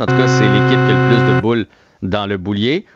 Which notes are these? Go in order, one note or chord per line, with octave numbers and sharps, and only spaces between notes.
C3 F#4